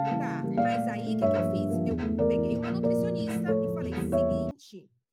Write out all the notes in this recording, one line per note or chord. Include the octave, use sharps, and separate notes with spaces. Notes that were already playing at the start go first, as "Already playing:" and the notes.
Already playing: C#3 F5 A5
E3 G3 A#3
C#3
E3 G3 A#3
A#2 D5 F5
A3
A#2
A3
G2 C#5 E5
F3 A#3
G2
F3 A#3
E2
E3 A3
E2 A#4 D5
E3 A3
A#2
F3 A#3
A#2 A#4 D5
F3 A#3
A2
F3 A3
A2 A4 C#5
F3 A3
E2
E3 G3 A#3
E2 C#5 E5
E3 G3 A#3